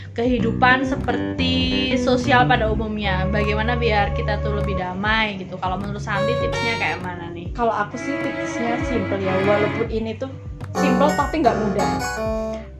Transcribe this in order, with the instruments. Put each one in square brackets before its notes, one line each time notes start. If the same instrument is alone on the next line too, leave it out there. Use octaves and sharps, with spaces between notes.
[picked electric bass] B1
C4
C2
G2
F2
F2
G2
B3
A#2
D3
C2
[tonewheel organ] D2 C#5
[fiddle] C#5
A#4
[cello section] C#4 D#4 E4
C#3 G#3 D4 E4 F4 G#4
[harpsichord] B1 C4 F#4 A4
F#5 A#5
D2 G2 A#2
C2 F2 G#2 G#4 C#6
B4 F#5 G#5 C#6
A3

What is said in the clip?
kehidupan seperti sosial pada umumnya. Bagaimana biar kita tuh lebih damai gitu. Kalau menurut Santi tipsnya kayak mana nih? kalau aku sih tipsnya simple ya walaupun ini tuh simple tapi nggak mudah